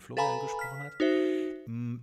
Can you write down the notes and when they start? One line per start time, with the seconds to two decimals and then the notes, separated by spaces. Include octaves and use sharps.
0.17 A4 B4 F5 G#5 A#5 B5
0.59 F6 B6
1.00 D#4 F#4 C5 E5